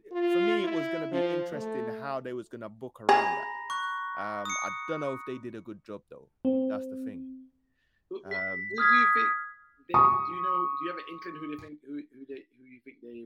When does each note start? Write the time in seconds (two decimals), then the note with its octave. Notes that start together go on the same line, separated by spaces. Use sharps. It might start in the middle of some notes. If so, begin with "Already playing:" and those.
0.12 F4
0.64 E4
1.12 F3
1.52 A3
3.09 G#4 A#5 B5 A#6
3.70 C#6 F#6
4.45 D#6 C#7
6.45 C4
8.31 B6
8.78 D#6 F6 G#6 B6
9.94 C#6 D#6